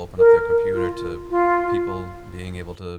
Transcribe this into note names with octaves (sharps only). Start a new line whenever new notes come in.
A#4
F4
F4